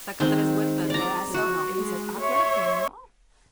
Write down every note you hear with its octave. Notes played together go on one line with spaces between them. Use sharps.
D#3 G#3 C4
D5 A#5
F#4
G#3
C#5 E5 C6